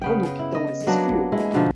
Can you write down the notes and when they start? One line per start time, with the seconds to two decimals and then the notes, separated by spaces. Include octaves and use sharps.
0.02 C#3 B3 G5
0.39 E4
0.55 D#5
0.87 F#3 A#3 B3 D4
1.32 G#3 E4
1.53 B2 D3 F3 D#4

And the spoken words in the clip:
Como que estão esses fios, cara?